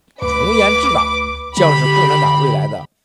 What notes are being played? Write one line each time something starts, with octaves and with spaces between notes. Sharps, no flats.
D2 B4 D6
D3 G4 B5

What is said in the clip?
从严治党将是共产党未来的